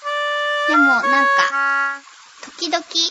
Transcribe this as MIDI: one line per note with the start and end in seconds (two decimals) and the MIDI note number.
0.05 0.69 74
0.74 0.98 77
1.03 1.45 73
1.52 1.93 61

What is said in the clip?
でもなんか、時々、